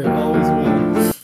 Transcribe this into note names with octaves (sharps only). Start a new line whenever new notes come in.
D#2 D#3 F#3 A#3
D#2 D#3 F#3 A#3
A2 F3 A3 D4
A2 F3 A3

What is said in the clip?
It always will.